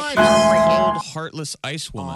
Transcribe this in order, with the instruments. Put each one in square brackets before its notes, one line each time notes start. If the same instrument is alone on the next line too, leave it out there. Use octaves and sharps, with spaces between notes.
[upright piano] E1 D2 F#6 [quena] E5 [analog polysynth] G#5 C6